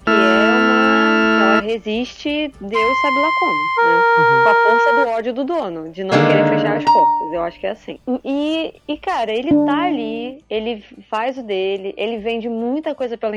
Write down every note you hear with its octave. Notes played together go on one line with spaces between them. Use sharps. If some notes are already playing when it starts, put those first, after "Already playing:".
A3 E4 F6
C6
A#4
D3 D#3 G#3 A#3
A#5
D4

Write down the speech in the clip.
Que é uma. que ela resiste, Deus sabe lá como, né? Uhum. Com a força do ódio do dono, de não querer fechar as portas. Eu acho que é assim. E, e, cara, ele tá ali, ele faz o dele, ele vende muita coisa pela